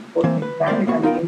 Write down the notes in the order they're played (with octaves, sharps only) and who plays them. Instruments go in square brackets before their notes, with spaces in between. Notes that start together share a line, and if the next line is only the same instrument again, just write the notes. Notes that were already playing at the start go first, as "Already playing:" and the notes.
[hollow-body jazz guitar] E3 A#3 C4
B4
B3 A#4 C5 D5 G5
A#3 B3 F#4
B3 D#4 F4 A#4 G5